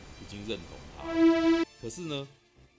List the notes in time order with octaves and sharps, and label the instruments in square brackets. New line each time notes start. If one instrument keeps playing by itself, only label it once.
[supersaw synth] E4